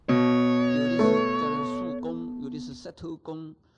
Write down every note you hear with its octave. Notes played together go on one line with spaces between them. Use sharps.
B2 B3 C#5
A3 B4